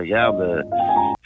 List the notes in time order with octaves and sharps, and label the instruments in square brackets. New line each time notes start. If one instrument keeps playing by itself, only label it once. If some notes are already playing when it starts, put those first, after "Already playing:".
[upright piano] D#5
F5
G5
G#5
A#5